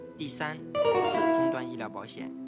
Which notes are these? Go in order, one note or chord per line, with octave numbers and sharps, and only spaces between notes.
D5
A#4
F#4
F5
E4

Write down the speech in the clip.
第三次终端医疗保险，